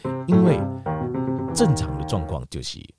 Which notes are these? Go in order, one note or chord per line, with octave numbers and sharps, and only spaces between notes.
C3 C4
A2 A3
G2 G3
C3
D#2 D#3
B2
C3
C3
C3
E2 E3
D#2 D#3